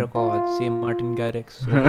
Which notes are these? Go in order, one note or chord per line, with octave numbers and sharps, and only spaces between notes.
F4